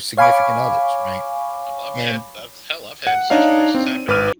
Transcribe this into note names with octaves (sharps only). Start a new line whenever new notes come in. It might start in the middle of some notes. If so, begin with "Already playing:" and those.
C#5 F5 G#5 B5 C#6 D6
F#5
D4 D#4 C#5 F5
C4
D#7
G#1 B4 D6 F6 D#7